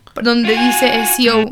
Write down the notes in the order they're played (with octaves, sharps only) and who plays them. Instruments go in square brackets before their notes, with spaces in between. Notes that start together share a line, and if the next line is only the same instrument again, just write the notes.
[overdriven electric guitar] F4 F#4
[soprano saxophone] G#5
[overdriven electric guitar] A2 A3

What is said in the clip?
donde dice SEO.